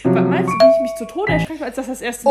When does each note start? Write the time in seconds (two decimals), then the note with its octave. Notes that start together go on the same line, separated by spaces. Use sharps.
0.05 C3 F3 F#3
0.48 C#6 D7
0.60 E5
1.27 A1 G#5 B6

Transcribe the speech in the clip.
Was meinst du, wie ich mich zu Tode erschrecke, als das das erste so.